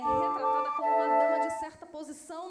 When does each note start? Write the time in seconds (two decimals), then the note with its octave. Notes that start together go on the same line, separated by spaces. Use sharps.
0.01 D4 A4 C5 A5 D6
0.41 A5 D6
0.80 D4 A4 C5 E5 A5